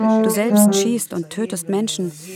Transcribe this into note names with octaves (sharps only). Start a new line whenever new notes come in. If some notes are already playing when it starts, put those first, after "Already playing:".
Already playing: A3
G#3
G3